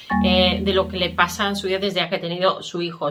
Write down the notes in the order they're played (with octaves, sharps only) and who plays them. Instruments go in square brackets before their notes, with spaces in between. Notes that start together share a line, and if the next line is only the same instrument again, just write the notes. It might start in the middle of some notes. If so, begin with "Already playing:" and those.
[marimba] E2 G3 A#3 G#5 C#6 A6